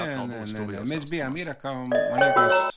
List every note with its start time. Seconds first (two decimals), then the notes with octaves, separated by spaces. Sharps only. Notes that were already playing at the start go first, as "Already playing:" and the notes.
1.92 D5 D#5
2.18 C#5 G5
2.36 F#4 E6
2.50 C#5 A#5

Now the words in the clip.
atkal būs tuvajos Mēs bijām. Irakā, un man liekas,